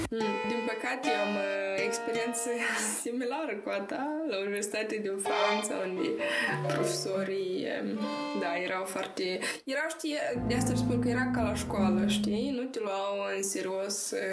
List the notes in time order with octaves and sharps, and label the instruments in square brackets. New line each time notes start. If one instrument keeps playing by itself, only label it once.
[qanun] A4 [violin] B4
[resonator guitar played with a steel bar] D4 F#5 [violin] D#5
[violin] A#3 [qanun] A#4
[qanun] D#5
[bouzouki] G#4 F#5 A5 [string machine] D#5 C6 D6
[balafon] E4 G#4
D5
D3 F#4 G5
C#5 D5 F5
F4 F#4 G#4 A#4 D#5 E5
G3 G4 C#5
[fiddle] D4 C5
[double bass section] A1 F3 A3 [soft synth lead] B3
[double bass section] F1 B1 E2
[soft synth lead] G#3